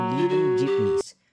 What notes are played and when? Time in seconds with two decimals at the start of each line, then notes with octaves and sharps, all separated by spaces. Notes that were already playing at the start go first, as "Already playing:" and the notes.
Already playing: F#3
0.18 F4
0.29 F#4
0.66 G4